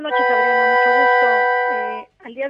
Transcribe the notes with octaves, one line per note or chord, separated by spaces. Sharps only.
B4 F#5 G5 B5